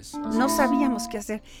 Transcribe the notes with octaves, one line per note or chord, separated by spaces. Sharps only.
D4
A3
E4
E4
A#3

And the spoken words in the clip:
¿no? sabíamos qué hacer.